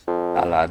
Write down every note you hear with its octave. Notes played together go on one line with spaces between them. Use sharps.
F2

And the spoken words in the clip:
salah.